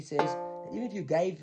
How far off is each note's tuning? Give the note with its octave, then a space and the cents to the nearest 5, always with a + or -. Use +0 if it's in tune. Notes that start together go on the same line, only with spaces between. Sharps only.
F3 +0 D4 +0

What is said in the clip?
says that even if you gave